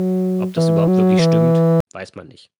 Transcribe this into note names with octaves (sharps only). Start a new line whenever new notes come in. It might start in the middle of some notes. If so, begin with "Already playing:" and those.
Already playing: F#3
E3
F#3
E3